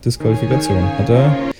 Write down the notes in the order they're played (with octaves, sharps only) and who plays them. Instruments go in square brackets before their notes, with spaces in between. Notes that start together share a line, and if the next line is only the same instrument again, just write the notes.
[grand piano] D#3 [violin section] G#4 C#5 G#5
[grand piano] D#3
C#3
[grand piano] F3 A#3 [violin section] C#4 F4 A#4 C#5